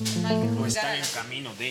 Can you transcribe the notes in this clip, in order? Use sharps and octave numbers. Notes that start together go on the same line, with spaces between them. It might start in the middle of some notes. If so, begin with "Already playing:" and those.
Already playing: A2 A3
F3
A3
A2 A#3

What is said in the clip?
no hay que O juzgar están a en camino de.